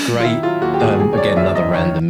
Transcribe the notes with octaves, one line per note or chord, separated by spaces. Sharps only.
F4
D#3 E4
F#3 F4
D#2 F#4
G4
D#2 G#4
D#3 G#4
C#5
F#3 D5
F#2 E5
F#2 D#5
D#3 C#5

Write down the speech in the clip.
great um, again another random